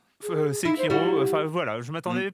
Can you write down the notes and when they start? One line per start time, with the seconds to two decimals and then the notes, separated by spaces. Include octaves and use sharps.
0.23 G#4
0.65 D#4 E4
0.78 C5
0.90 G3 E4 F#4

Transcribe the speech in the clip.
euh, Sekiro, enfin voilà, je m'attendais mm.